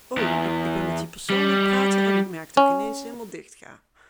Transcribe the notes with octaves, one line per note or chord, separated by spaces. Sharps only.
E2
G3
C#4